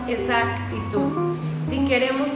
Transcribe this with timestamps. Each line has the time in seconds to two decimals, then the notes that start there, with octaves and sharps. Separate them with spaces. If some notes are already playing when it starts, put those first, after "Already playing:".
Already playing: C#2
0.17 G2 G4
0.43 G2
0.67 F2
0.93 D#3 C#4
1.07 D#4
1.17 D#3 F4
1.43 D#3
1.68 F2 D#4
1.77 C#4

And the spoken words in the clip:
esa actitud. Si queremos